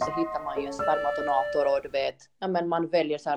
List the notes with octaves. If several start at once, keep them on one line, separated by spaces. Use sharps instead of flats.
D#5 F#5 C6
C#4 A4 C#5
D5 E6